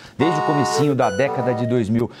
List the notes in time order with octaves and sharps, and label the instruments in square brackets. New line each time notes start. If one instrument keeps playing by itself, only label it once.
[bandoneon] G#3 F#4 A#5
[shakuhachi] A4
[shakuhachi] B4 [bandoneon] F#6
[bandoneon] G3 B3 [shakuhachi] A4
[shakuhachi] D#5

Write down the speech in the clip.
desde o comecinho da década de 2000.